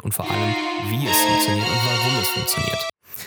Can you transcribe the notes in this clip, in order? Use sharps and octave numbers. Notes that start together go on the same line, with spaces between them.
D#4 F4 F#4
A3 D#4 C5 A#5 G#6
F#4 C5 A#5 F6 F#6
E5 D6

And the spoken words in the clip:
und vor allem, wie es funktioniert und warum es funktioniert.